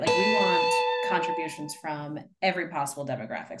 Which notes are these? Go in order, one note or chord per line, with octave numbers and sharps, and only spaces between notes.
B4 A5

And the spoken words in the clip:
Like we want contributions from every possible demographic.